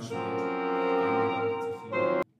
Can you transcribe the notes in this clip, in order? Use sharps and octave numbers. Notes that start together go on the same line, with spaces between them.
F#2 F3 C4 A#4
F2 D#3 F#3 C#4 C5